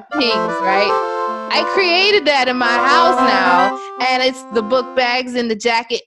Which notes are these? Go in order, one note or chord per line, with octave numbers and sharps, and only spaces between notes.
D5 F5
A3
C5 E5
E4 B4 D5
B4
C5
G4 B4
A4 C5
F4
A3
F4 B4 D5
A3
B3
F4
B3 C5 E5
D5 F5
B3 B4 D5
C5 E5
C4 C5 E5
E5 G5
C4 F5 A5
G5 B5
G4
C4
C4
F4
C4